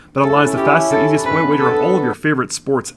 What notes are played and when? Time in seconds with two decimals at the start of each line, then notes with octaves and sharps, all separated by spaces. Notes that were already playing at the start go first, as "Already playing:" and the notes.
0.22 A3 C#4 A4
0.33 C#4 E4
0.45 C#4 E4
0.56 G4
0.91 A4
1.15 D4
1.25 C#4 E4 B4
1.42 B3 D4
1.59 B3 D4 A4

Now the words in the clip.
BetOnline is the fastest and easiest way to wager on all of your favorite sports